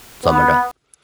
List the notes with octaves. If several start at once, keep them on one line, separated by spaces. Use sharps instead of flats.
B3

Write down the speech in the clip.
怎么着？